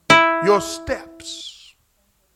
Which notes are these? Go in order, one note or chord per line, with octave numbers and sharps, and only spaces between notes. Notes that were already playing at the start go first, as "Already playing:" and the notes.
E4